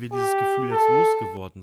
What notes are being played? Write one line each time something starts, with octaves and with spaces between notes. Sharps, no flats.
G4
A4